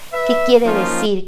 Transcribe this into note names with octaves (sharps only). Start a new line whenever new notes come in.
B4 E5
F3 A#3 C#4 D#4 F4